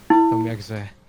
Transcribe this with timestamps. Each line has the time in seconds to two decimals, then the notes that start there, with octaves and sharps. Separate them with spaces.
0.10 E4